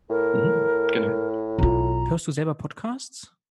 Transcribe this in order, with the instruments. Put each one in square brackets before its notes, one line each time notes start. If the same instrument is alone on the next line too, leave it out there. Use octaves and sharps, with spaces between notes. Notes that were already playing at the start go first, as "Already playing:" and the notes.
[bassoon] A2 [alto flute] A#4
[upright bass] B1 F4 [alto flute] A#5